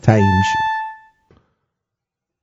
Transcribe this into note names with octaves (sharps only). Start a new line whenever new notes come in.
A5